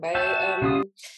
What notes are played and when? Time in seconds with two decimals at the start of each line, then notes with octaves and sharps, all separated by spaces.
0.15 F#4 E5 G5 A5
0.62 C#3 F4 D#6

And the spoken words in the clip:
Weil ähm,